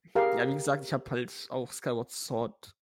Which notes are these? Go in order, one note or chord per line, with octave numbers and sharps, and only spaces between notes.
G4 G#4 A#4 F5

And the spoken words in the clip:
ja, wie gesagt, ich habe halt auch Skyward Sword